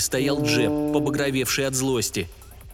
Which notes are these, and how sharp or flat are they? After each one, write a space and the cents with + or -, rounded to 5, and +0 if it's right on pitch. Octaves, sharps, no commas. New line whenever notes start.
D3 +25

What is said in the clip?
стоял Джеб, побагровевший от злости.